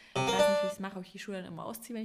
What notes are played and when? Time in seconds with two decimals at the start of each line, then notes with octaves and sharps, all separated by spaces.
0.16 C3
0.27 A#3
0.39 D4